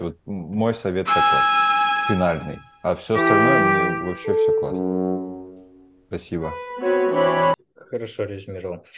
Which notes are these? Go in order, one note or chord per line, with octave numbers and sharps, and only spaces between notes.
G#5 E6
E3 G4
A4
F#2
B4
B3 C4 F#4 B4 C#5
E3 C4 D4 C#5 B5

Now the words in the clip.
Вот мой совет такой, финальный. А все остальное мне вообще все классно. Спасибо. Хорошо резюмировал.